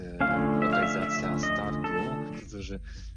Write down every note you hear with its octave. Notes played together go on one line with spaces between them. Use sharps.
D3 F3 A3 C#4 F5
E5
F5
E5
E5
D#5
A4